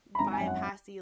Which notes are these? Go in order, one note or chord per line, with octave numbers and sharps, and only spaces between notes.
B5
G#1 A#5
G#5
F#2
F#5